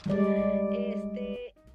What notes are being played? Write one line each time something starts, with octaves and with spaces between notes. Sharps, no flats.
G3 G#3 D5